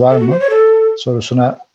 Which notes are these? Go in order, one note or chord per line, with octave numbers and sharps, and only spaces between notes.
A4
F#4
C5
C#5
A4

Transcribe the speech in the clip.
var mı sorusuna